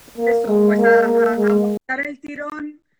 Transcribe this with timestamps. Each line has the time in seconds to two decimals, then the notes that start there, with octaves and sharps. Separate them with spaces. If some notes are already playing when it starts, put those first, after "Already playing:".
0.18 A#3
0.47 G#3
0.78 A#3
1.07 A#3
1.37 G#3